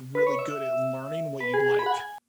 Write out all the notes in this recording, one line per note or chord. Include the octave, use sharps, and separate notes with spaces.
B4
C#5
E5
B4
G#4
G#4
B5
F#5
G#5